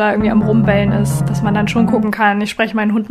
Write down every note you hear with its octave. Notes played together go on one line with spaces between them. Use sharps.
F1 A3
C#3 F3
C#2 F#3
C#3 A3
F1 D#3
F3
F1 F3
D#3
F1 F3
F1 F#3
A3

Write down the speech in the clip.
da irgendwie am Rumbellen ist, dass man dann schon gucken kann, ich spreche meinen Hund